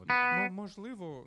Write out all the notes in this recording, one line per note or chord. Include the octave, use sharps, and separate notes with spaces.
B3